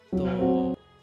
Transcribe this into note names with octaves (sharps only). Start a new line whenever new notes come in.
F#3
C4 F#4